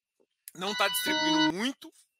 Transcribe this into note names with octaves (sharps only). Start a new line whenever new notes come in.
B5 F#6
D#4